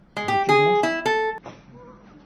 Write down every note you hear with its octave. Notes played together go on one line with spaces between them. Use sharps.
G#3
G4
G#4
E4
A4